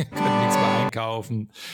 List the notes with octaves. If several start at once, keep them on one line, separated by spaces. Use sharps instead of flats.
D3 G3 B3 D4 D5
C#5